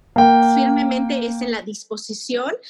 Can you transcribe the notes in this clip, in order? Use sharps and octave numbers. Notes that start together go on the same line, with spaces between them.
A#3 G5